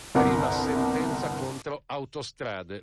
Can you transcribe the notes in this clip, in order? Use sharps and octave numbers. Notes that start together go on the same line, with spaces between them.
G1 C2 A#4 F#5 D6